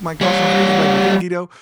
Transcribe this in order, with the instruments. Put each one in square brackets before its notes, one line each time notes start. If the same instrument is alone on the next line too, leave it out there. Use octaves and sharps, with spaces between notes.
[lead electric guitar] G3 C#5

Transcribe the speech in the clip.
Maar ik was nog even bij het begin, Guido.